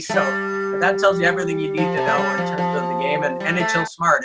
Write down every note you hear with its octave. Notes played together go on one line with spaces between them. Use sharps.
A3
G3
F3
C3
A3
G3
F3
F3
G3
A3